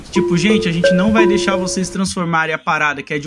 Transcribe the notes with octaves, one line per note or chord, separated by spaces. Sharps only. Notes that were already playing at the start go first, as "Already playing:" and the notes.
F4
A4
C#5
F4
C#5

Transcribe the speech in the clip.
Que tipo, gente, a gente não vai deixar vocês transformarem a parada que é de